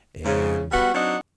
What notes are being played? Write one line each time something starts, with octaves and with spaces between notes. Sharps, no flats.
G#2 C#3
G3 B3 F#4
F#3 C4 D4 D#4 F#5